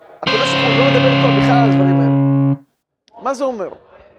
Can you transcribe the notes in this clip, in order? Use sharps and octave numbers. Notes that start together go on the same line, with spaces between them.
C#3 C5